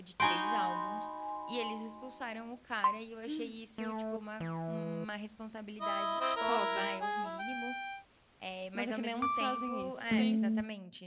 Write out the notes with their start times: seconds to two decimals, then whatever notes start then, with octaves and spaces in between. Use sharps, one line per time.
0.20 D#4 F#4 G5 G#5 B5 C6
2.84 C6
3.78 A3
4.40 E3
5.81 E4 D#5
6.20 C4 E4 D#5
6.36 E4 A#4
7.01 G#4
7.24 E4
7.39 G5
9.22 D6
10.11 A3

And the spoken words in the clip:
de três álbuns. E eles expulsaram o cara e eu achei hum. isso, tipo, uma, uma responsabilidade. Tipo, ó, vai, é o mínimo. É, mas, mas é ao mesmo tempo. É, Sim. exatamente.